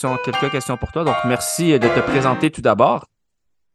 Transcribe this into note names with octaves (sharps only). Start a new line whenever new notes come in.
B4
G5 D6 G6 C7 F7
D#5 F5 G5 C#6
D2 B3 F4 D5 E5 B6
D#3 F#3 C4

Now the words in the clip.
quelques questions pour toi. Donc, merci de te présenter tout d'abord.